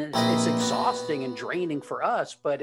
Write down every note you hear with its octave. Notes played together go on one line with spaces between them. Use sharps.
A#1 C4 E4 B4 D#5
B3 F#4